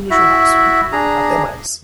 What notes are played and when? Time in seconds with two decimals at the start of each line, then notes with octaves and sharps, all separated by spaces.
0.10 E4 F#4 E5
0.92 D4 G#4 A#5